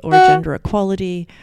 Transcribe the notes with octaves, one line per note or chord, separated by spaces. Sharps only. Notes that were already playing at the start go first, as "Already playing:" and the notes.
F#4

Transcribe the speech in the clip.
or gender equality